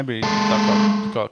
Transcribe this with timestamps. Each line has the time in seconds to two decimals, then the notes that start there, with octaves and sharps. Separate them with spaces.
0.23 G#3 A4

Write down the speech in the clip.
nebija tā kā, tā kā